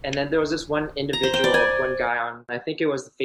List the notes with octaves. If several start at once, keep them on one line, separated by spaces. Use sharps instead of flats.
A#5
C5
G5
D5
G#5